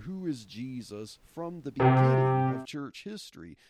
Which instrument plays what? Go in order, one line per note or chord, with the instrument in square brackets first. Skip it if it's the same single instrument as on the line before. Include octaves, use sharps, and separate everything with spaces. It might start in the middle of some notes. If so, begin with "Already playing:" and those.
[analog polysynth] C3